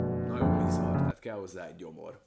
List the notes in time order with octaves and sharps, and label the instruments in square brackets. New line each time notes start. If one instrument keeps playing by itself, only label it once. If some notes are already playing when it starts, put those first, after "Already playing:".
Already playing: [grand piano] F#1 F2 D3 G#3 [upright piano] B2
[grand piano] F#1 F2 D3
[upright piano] C#3